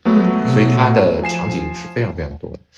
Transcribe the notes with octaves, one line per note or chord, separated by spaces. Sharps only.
F#3 A3 B3
F3 G#5 C7 E7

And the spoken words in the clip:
嗯所以它的场景是非常非常多的。